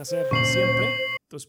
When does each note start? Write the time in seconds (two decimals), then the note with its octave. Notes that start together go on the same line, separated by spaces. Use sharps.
0.08 C5
0.31 D2 A#2 C#4 C#6 C7 F#7